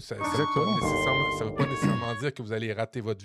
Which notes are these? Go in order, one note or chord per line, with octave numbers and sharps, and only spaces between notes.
D4 D#4 C#6
G1 D#2 C6
C#5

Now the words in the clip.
Ça ne veut, pas nécessairement, ça veut pas nécessairement dire que vous allez rater votre